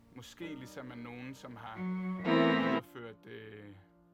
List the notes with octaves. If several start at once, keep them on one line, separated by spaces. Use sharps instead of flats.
F#3
E3 A3 B3 C4 E4 A#4